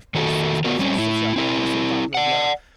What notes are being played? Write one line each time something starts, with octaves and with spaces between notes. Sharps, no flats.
D#3 F#4 A4
B3 F#4 A#4
G3 C4 C#4
A2 E4
C4 E4 A#4
D5 F#5